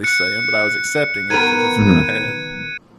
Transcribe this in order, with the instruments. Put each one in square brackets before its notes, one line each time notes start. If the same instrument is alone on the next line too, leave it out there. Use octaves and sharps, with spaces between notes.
[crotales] F#6 C#7
[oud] D#3 B3 A#4 [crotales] G#6 D#7